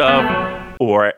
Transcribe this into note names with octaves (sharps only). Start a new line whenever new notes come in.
B3
A3
F#3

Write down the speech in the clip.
of or